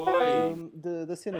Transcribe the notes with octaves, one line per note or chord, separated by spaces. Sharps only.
F#4
C5
B3